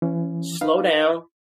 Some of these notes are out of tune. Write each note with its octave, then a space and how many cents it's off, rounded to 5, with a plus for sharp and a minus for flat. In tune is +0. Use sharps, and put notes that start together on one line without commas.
E3 +35 C#4 +0
D#4 -15 B4 -5 F5 +0